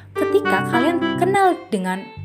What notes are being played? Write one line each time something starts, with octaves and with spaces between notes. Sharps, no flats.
G4 A4
D4
G3 F#4
C3
E4 F#4
C4
G3 E4
C3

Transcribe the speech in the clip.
ketika kalian kenal dengan